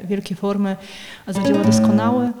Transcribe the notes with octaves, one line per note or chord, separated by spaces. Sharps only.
G3
C#4
D#4
A2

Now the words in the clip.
wielkie formy za dzieła doskonałe,